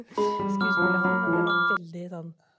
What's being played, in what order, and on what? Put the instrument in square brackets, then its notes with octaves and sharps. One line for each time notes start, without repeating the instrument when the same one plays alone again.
[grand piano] G#3 [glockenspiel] B5
[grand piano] G3
[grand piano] F#3 [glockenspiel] D6 F6
[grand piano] F3
F#3
[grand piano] F#3 [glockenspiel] B5
[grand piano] E3
F3
[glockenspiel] D6 F6